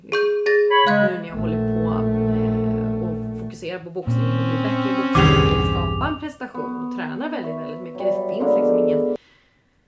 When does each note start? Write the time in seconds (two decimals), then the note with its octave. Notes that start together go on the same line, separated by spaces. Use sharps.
0.12 G#4 C#6 G6
0.46 G#4 A6 A#6
0.70 C#5 B5
0.87 C#3 G#3 F5 F#6 G#6
1.32 A#1 A3
4.07 A#2 C4 C#4
5.15 B1 E2 G2 D3 G4 G#4 D6 F7
6.54 B3 C#6
7.43 E5 C#6
7.95 F#3 G3
8.40 D3 G#3 A#3 B3